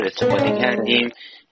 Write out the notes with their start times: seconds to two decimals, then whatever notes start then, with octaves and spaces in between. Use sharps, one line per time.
0.22 B3
0.30 D4
0.39 C#4
0.47 G#3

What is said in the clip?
استفاده کردیم.